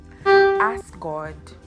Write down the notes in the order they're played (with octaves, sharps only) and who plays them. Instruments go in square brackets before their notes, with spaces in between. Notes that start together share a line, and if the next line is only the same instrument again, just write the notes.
[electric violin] G4